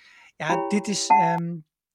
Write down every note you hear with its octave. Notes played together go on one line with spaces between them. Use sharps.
E4 G4 C#5 G5 B5
F#5 A5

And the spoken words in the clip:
ja, dit is... ehm